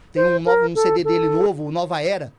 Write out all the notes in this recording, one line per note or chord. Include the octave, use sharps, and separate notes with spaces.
C5
A#4
A4
A4